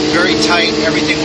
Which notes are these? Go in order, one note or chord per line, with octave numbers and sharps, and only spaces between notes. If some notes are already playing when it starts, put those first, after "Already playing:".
Already playing: F#4 G#4 A4
A3 E4
F#4
E4
E4
D4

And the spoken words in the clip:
very tight. Everything